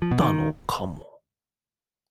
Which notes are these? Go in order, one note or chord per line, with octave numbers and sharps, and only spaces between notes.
F3
B2
D#3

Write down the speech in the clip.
たのかも。